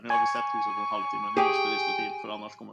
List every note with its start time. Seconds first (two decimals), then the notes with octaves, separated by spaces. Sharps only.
0.10 G#5 C#6
1.37 G4 G#4 G5